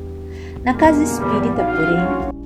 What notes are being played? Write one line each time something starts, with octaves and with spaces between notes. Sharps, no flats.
B2 D3 G3 G#3 A#3
E2 G3
D#4 E4 F#4 F5
A#1 F#3 C#4 F4 F#4 C#5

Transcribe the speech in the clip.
Na casa espírita, porém,